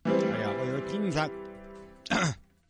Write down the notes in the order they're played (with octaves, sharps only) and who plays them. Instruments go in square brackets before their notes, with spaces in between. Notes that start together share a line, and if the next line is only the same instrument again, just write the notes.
[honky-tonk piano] E3 G3 C4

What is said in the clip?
哎呀，我有点紧张。